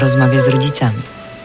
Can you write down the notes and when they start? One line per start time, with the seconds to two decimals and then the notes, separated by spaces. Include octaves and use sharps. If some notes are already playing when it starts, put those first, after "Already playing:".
Already playing: C#5
0.34 C#5
0.40 B4
0.50 A4